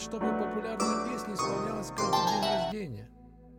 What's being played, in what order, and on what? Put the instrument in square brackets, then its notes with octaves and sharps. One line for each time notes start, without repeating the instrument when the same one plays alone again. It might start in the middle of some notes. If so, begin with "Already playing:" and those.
Already playing: [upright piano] F#3 A3 D4
F#3 A3 D4 F#4 B4
[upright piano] F#3 A3 D4 F#4 B4 [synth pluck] D6 E6
[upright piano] C3 D#3 G3 C4 F4 [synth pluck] C#6 D#6
[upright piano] C3 D#3 G3 C4 F4 [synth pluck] C6 D6
[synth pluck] G5 A5
G#5 A#5
E5 F#5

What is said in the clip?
чтобы популярная песня исполнялась каждый день рождения?